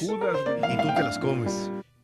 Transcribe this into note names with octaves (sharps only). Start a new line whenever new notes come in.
A4
A#4
C5
A#3 D5
F5
A2
F5
G5
D4 F5
A#2
G3